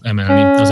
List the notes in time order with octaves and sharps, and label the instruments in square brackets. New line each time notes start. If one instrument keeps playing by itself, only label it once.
[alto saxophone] C#4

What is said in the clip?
emelni az